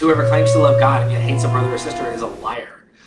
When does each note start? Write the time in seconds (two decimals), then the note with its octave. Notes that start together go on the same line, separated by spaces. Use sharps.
0.14 A#2 C#5
1.20 E3 B3 F4